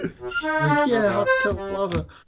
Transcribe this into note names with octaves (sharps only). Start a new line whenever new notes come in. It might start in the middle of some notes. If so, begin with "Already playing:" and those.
B2
F6
D#4
D4
C#3
A#2
C5
G3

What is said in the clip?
like yeah, hot talent lava.